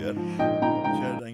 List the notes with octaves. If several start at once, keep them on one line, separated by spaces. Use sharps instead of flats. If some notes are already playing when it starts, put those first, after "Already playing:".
Already playing: G#2
F3
A#2 D#5 G5
A#2 G5 A#5
G#3 G5 A#5